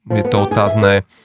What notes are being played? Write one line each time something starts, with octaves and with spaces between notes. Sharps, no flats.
F3
B3
G4
G#4
E5
B4